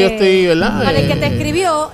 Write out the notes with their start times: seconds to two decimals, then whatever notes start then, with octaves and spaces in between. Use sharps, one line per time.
0.61 G#3 A#3
0.74 A2 G3
0.95 C#2 G#2 E3
1.11 D#1 A#1 D3
1.23 F#2 A#2
1.44 A#1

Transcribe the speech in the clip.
yo estoy, ¿verdad? Para el que te Eh, escribió,